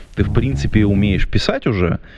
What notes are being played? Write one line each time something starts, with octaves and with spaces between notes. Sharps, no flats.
F1 D2 G#2
C#2
A1 F#2
E1 D#2 C3 D4